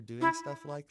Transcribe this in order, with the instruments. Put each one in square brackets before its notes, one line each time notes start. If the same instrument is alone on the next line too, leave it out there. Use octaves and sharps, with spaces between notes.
[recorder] E4